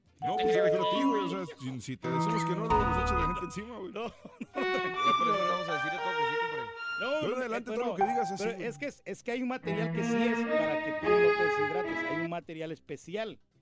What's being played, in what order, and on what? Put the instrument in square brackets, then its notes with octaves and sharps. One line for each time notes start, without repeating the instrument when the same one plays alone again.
[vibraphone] F#5
A4
D#5
B5
C#4
[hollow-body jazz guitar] E3 [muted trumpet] D#4
[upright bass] D1 C#4 [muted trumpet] B3 [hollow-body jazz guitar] A#5 [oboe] D#6
[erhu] F#4
D6
D5
G5
A#4
F6
[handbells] G5
[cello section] E3
A#3
D#4
G#4
E4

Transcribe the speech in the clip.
No, pues yo le creo a ti, güey. O sea, si, si te decimos que no, luego nos echas la gente encima, güey. No, no, tranquilo. Ya por eso te bro. vamos a decir a todo que sí, compadre. No, Pero no, adelante, eh, todo lo que digas es pero así, es que es, es que hay un material que sí es para que tú no te deshidrates. Hay un material especial.